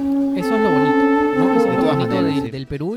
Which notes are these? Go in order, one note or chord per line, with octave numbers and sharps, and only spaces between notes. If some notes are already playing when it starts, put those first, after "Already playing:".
Already playing: C#4
C4 A4
C4
D4
C#4
D4
C4
A#3
C4
D4
C#4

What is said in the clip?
Eso es lo bonito, ¿no? Eso es lo bonito del, Perú.